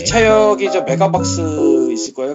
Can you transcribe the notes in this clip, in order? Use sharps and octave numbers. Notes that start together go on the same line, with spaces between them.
G1 C#3 B4 F6 G6 A6
C4 B4 C#5 D#5 F5
G#4 C#5 D#5 E5 G5
E3
G2 C#4 B4 E6
E4 F#4 G#4 B4 C5